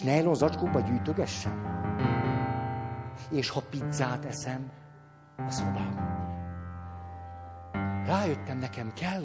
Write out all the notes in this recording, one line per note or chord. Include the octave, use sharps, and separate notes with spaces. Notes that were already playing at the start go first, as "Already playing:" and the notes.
Already playing: G3
D#3
F2
G2
G#2
F2
G#2
C3
A#2
C3
D3
C3
G2
G2
F2
G2